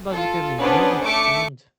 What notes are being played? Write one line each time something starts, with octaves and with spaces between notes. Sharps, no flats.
F4 A4
B3 C#4 D4 G#4 B4 C5
A3 E5 D6 C#7